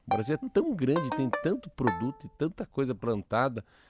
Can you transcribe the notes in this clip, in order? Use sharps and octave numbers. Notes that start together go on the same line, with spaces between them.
G5
C5
D#4
D5
A4